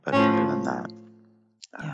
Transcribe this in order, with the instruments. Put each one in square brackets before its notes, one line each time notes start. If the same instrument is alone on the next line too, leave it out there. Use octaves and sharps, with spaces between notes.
[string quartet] A2 F3 C#4